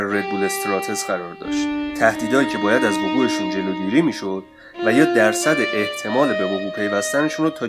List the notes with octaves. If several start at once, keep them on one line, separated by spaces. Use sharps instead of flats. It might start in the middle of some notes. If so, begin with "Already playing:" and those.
G4
D4
D#4
F4
D5
D#5
D#5